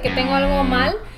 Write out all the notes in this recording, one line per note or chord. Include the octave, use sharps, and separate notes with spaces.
F#2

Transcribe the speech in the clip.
que tengo algo mal